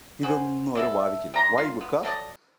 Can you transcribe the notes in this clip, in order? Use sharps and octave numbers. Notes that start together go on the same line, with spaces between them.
F#4 G#4 C5
F#3 E4 A4
G3 A#5 C6
F4 C6
B3
F#3 A4 D5 D#5